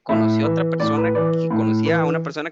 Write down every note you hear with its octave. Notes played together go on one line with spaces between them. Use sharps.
A2 E5
E3
A2 D5
B4
E3 D5
A2
E3